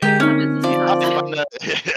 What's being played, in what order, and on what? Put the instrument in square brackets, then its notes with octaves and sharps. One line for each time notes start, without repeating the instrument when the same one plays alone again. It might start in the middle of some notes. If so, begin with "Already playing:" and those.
[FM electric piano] D3 A#4 [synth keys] G#3 G#4 [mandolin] G4
[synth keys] C4 D#4 [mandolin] C#4
[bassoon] F3 [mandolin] D5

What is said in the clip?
Das haben wir jetzt nicht gesagt. Ja, ich meine,